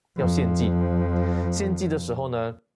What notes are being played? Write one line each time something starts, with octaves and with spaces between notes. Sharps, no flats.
F2 F3